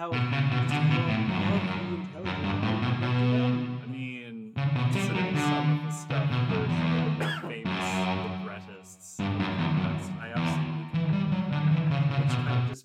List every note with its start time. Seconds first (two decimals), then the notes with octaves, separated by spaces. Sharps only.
0.12 B2
0.32 C#3
0.51 B2
0.70 D3
0.90 B2
1.08 A2
1.28 F#2
1.39 G2
1.50 F#2
2.25 F#2
2.44 G2
2.63 A2
2.82 B2
3.02 B2
4.57 C#3
4.76 B2
4.95 G3
5.15 F#3
5.34 D3
6.10 C#3
6.31 B2
6.49 F#2
6.69 E2
7.65 F#2
9.19 G2
9.40 F#2
9.58 E2
9.77 F#2
10.36 E2
10.94 E3
11.13 G3
11.32 F#3
11.52 D3
11.71 E3
11.90 C#3
12.10 C#3
12.28 B2
12.48 B2